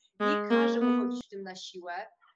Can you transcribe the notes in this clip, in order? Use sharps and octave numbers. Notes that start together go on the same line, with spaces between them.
G#3
A#3
B3